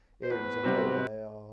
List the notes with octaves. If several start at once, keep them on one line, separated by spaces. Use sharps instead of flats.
C5
E2 B4
C3 G3 C4 F#4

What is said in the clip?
eelmise hooaja